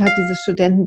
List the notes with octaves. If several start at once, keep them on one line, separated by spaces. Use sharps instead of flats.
F5